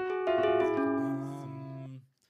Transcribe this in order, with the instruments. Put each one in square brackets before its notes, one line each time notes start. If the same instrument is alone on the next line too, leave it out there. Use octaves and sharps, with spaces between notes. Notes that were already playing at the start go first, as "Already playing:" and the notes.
Already playing: [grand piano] F#4
[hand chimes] G#4
[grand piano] F4 [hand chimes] E5
[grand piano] F#4
[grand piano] F4 [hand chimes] G#4
[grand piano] E4 [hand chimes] G#4
[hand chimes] C#4